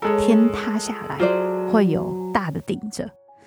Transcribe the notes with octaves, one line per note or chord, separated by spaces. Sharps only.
G#3 A4 A#4 C#5
F#3 F4 C5 D5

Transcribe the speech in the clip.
天塌下来会有大的顶着，